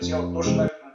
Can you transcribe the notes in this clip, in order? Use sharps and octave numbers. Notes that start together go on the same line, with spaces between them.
F2
C3 E3 G#3 C4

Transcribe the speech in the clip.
дело, тоже, наверное,